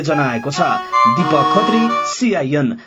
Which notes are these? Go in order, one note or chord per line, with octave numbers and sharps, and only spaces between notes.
G#5
F#4
D5 C6 D6
D#3 F#4 C#6
D5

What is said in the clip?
जनाएको छ। Deepak Khatri CIN